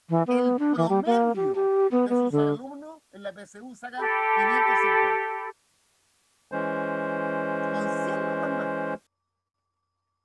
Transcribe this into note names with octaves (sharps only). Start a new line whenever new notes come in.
E3
B3
D4
E3
G3
A#3
G4
G4
B3
B3
D3
G4 A4 B5
E3 G#3 C#4 C5